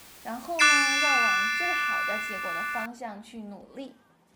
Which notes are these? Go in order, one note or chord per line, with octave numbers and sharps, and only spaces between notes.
D6 F#6 A6 C7 D7 E7